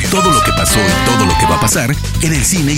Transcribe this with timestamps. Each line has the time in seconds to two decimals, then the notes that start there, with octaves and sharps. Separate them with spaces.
0.16 D#5
0.43 E5
0.71 G3
0.91 C4
1.24 A5
1.43 G#3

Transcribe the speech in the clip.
Todo lo que pasó y todo lo que va a pasar en el cine y